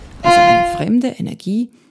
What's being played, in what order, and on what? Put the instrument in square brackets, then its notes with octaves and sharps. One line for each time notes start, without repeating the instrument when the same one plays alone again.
[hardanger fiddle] F4